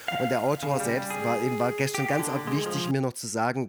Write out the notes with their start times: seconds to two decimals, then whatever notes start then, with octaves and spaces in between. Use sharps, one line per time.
0.08 F5
0.63 C#3
0.80 G3
1.10 G#4
1.95 G4
2.19 D3
2.47 G#3
2.66 F3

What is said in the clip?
Und der Autor selbst war eben war gestern ganz arg wichtig, mir noch zu sagen,